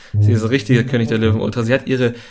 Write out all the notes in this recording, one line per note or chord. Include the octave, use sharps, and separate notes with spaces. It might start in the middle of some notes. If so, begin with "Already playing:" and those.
G#2
C3
D3
D3
G2